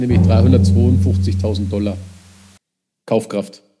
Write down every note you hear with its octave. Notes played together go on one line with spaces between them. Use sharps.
F#2 F3 G3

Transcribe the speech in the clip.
nämlich 352.000 Dollar Kaufkraft.